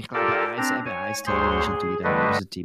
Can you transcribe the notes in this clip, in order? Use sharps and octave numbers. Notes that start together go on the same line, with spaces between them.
F4 G4 A4 A#4 D5
C4 D4 A#5
C#5 G#5
D2 G#4 C5 C#5 C6
G#4
D3 G3 A3 B4 D#5